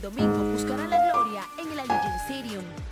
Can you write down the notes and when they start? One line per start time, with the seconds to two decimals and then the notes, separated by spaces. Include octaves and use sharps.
0.19 G#2
0.92 F5
1.14 D6
1.90 G#5